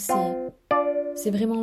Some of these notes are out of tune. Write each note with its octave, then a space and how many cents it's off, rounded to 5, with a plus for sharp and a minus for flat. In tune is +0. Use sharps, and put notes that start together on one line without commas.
C4 -30 F4 +0
D4 -30 F4 +0 D5 +0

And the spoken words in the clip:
c'est c'est vraiment